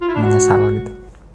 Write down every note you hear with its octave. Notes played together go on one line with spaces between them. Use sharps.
F4
E4
D4
F#4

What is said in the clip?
menyesal gitu.